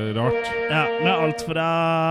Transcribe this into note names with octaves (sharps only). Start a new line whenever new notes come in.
A#3 A#4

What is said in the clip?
rart. Ja, Med alt fra